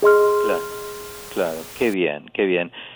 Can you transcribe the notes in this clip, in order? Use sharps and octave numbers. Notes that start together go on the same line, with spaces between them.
G#4 D#5 C6 F6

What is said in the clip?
Claro, claro, qué bien, qué bien.